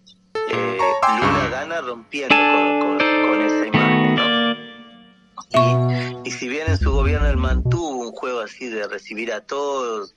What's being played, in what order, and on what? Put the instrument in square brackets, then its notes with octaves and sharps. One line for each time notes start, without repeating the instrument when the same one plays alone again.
[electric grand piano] A4
A#2
C#5 A5 A#5 C#6
G5 G#5 C6 D6 E6
C#2 G2 C#6
[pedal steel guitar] D4 A4 G#5 A5
D#4 A4 C5 D5
D#3 A3 B3 F#4
A#3 D5
[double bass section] B2 [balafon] E5 C#6
[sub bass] F#2
C#2
G#1
E2
A1
D#2
B1
B2